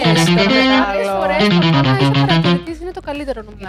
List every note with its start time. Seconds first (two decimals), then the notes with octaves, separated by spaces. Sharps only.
0.05 E3
0.16 E3
0.28 F3
0.39 G3
0.50 C4
1.40 G#3
1.52 F3
1.63 E3
1.74 C#3
1.85 C3
2.01 C#3
2.15 C#3
2.30 E3
2.45 F3